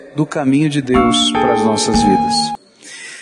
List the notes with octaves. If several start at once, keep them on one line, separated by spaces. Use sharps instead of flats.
A#3 D4 F5 C#6 E6
G#4 A4 G5
D#3 A#3 G#5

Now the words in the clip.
do caminho de Deus para as nossas vidas.